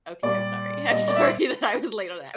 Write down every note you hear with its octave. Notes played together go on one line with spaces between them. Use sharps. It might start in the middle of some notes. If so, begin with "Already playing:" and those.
A#2 G3 D5
A#2 G3 D#5
D5
E5